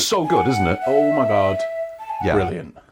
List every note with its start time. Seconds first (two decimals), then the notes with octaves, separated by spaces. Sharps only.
0.25 G#5
0.37 F#5
0.82 E5
1.99 A5
2.10 G#5
2.21 F#5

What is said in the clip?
so good, isn't it? Oh my god. Yeah. Brilliant.